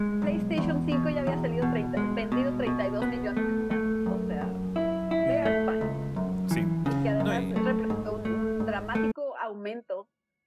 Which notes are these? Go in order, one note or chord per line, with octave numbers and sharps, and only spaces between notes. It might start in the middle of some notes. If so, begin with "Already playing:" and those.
Already playing: G#3
B1
E2
B2
E2
B2
G#3
B2
B2
B3
A3
A3
F#2
F#2
E4
E4
A3
C#2
F#2
E3
C#3
F#2
A3
G#2
A3
G#2
A3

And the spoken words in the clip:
PlayStation 5 ya había salido 30, vendido 32 millones de unidades. O sea, they are fine. Sí. Y que además representó un, dramático aumento